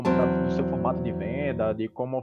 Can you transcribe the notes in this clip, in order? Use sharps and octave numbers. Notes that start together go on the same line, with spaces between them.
E2 F#3 C4 A5